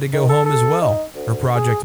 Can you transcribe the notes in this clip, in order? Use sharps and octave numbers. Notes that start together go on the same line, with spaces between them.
D#3
A4
A4
D#4
D2
G#4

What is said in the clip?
to go home as well. Her project